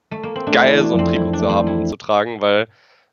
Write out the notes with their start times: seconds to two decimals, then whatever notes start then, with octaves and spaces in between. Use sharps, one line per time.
0.11 A3
0.23 A#3
0.36 C4
0.47 A3 D4
0.64 E4
0.70 E3
0.81 D4
0.93 F2
0.99 C4
1.15 F2 E4
1.33 D4
1.39 A3
1.49 C4
1.61 E3
1.67 E4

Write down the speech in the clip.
geil, so ein Trikot zu haben und zu tragen, weil